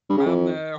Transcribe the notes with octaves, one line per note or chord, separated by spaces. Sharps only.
G2
C#3
F2